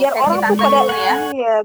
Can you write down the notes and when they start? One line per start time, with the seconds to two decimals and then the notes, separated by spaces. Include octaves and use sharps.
0.24 G#3 D5
0.59 A4 C#6
0.89 F#5 G#5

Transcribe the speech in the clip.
biar sesi orang tuh tante pada dulu nih ya. iya